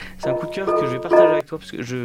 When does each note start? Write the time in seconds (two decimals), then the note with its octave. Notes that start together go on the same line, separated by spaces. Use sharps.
0.23 F4 A#4 D#5 A#5
0.67 F4 A4 D#5 A#5
1.11 F4 A4 D#5 A#5